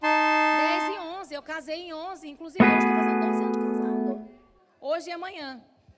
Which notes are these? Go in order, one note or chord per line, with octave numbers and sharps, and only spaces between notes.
D#4 A5 C6
A3 B3 F#4 G#4 B4